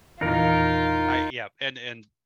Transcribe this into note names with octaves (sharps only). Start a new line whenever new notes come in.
E2 A#2 E3 D#4 F4 A#4